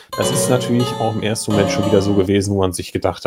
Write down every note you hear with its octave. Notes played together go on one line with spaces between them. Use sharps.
C5
B1 A2 F#3 B4
A#4
A#4
G#4
A4
E2 C#3 F3 D#4
D#4
D4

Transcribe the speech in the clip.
Das ist natürlich auch im ersten Moment schon wieder so gewesen, wo man sich gedacht